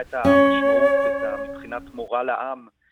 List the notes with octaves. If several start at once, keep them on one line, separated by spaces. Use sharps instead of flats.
C#4 C#5